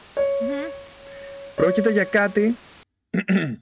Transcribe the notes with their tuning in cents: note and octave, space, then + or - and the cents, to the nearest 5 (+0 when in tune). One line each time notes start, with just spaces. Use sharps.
C#5 +0
C#5 +10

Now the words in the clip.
Μμμ. Πρόκειται για κάτι,